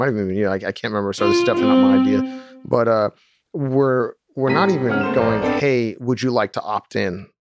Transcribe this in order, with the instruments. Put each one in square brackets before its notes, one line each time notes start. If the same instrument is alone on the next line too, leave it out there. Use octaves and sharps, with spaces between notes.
[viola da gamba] F4
C4
[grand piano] A2 G3 A#5 B6 D#7
C#3 C#4 F#5 F6
A3 C5 E7
A1 D5
B3 C4 D4 A4 G5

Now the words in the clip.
Might have even been you. I, I can't remember. So this is definitely not my idea. But uh, we're we're not even going. Hey, would you like to opt in?